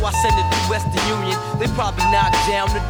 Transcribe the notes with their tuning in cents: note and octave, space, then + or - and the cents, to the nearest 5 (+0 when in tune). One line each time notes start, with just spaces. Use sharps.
A5 +30
A5 +20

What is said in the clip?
I send it through Western Union. They probably knock down the